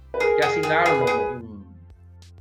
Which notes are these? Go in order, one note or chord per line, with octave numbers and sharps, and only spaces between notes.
B4
G#4 A#4
G#4
G#4
G#4 B4
B4
G#4
B4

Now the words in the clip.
que assinaram um